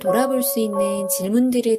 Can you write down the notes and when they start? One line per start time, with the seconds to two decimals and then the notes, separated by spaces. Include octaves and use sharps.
0.05 C#5 F#5 C#6
0.73 C#5 A5 C#6